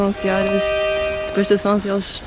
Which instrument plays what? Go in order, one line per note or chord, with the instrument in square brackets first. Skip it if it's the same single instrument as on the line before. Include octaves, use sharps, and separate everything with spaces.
[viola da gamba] G4 D#5